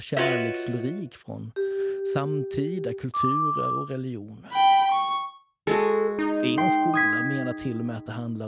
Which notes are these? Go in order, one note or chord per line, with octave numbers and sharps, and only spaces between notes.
F4 F#4 B4 C#5 D#5 E5
G4
D6
G5 B5
C#6
G#3 F#4 A4
D#4
G5 C6 C7
D#6 G#6 B6